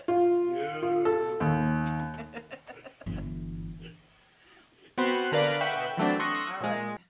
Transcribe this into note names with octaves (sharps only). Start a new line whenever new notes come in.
F4
F4
A4
D#2
G1 E3
B3 C4 F#4 B4 C5
D3 A#4 B4 D5 F5
B4 E5 F#5 G5 C#6
E3 F#3 A3 C4 D4
C6 C#6 D#6 E6 F#6 A#6
A#2 G#3